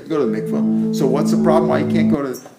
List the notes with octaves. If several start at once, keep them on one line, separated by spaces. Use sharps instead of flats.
A4
E3
A3
E4
A4
E3
A3
F#4
B4
A2
A3